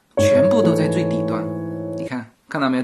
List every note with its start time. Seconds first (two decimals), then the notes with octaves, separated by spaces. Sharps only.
0.17 G#2 C#5
0.60 E3 A3